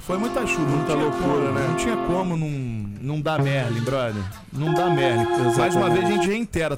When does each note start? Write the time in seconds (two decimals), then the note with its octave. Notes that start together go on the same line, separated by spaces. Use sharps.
0.10 C3 A3 F4
3.38 C#3
4.67 F4 G#5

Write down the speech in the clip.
Foi muita chuva. Muita loucura, como, né? Não tinha como não, não dar Merlin, brother. Não dá Merlin. Mais uma Exatamente. vez a gente reitera.